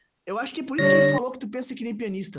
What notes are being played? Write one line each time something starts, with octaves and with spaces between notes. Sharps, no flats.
D3 G3 D4 C#5 A#6